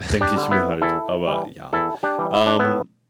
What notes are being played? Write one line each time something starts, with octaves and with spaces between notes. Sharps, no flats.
D4 G4
D3 G3
B3 E4
E2 E4 A4
E3 G3
E2 E4 A4
D4 G4
E3 G3
E4
D4
A2 B3 E4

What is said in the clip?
Denke ich mir halt. Aber ja. Ähm,